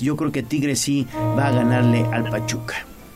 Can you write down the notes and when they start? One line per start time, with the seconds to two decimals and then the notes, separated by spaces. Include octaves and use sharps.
1.14 A#2 D#4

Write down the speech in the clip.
Yo creo que Tigres sí va a ganarle al Pachuca.